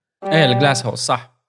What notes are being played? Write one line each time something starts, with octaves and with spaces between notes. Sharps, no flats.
G3